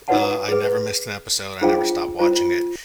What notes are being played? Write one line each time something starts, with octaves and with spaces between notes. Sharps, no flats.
D#4 F#4 B4 C#5 F#5 A5
G#4 B4
D4 F4 G#4 C5 F5 G5
C#4 F4 C5